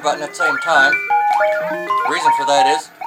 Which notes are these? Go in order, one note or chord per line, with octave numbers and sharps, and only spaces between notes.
F6
F#6
D7
G#5
D#5
C6
A#5
G5